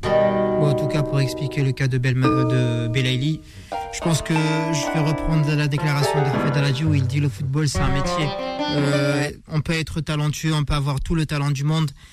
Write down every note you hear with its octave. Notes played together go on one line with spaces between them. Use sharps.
B2 D#3 G3
D#4 A4
A#4 F5 G5
A3 D#4 F4
D4 E4 A5
D#3 C4 F#5
F3 F4
G4 A4 D5 E5 G#5 A#5
G4 G#4 F#5
D2 G#2 B2 E3 G3
B4
G2
F#3
F#3
F3
G3
C4
D4
F2
D5
D3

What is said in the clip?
Bon, en tout cas, pour expliquer le cas de, Belma- euh, de Belaïli, je pense que je vais reprendre la déclaration d'Ahmed Aladji où il dit le football, c'est un métier. Euh, on peut être talentueux, on peut avoir tout le talent du monde.